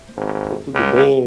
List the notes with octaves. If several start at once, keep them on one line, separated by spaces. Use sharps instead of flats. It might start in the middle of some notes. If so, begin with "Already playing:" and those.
G#1
C#2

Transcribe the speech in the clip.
foi tudo bem.